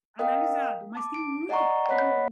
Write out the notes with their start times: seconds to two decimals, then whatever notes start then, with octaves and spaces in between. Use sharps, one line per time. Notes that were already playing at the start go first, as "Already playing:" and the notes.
0.19 A#4 D#5 F5 G5 D#6
0.95 A5 D6
1.14 D7
1.49 D5 D#5 F#5 G#5 A#5 C#6
1.89 C#5 D#5 F#5 B5 F#6 B6